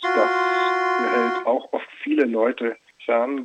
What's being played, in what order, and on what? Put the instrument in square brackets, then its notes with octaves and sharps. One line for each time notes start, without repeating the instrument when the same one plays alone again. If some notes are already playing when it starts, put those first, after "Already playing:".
[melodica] F4 F#4 C6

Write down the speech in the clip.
Das hält auch oft viele Leute fern.